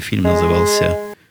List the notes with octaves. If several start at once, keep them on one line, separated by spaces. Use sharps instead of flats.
G#3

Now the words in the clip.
Фильм назывался,